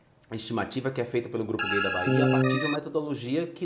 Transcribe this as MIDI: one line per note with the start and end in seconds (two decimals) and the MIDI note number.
1.59 2.42 80
1.59 2.42 88
1.59 2.42 89
2.07 2.57 48
2.44 2.75 74
2.44 2.75 87
2.44 2.75 94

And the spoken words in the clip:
estimativa que é feita pelo Grupo Gay da Bahia a partir de uma metodologia que